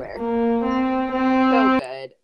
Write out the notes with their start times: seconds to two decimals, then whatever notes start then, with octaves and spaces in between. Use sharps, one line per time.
0.17 A#3
0.64 C4
1.12 C4